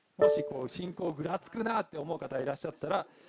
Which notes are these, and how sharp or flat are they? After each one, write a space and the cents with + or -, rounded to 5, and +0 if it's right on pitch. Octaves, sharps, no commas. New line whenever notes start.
A4 -5 D5 +10